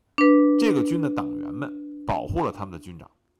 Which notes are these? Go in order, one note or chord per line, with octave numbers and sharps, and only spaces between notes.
D4 B4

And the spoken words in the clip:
这个军的党员们保护了他们的军长。